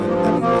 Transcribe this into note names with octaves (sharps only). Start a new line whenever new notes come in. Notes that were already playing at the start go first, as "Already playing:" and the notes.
Already playing: G2 F3
A#3
A3
F3 A#3